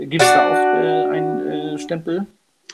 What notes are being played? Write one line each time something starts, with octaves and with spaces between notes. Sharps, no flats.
D4 F#4 D5 F#5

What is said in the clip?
gibt es da auch äh, einen Stempel?